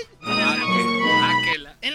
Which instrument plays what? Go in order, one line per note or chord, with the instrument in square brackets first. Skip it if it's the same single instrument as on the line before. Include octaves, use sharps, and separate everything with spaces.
[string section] A#2 G#3 D#4 D#6
A#2 F#3 A#3 C#6
B2 G#3 B3 D#4 B5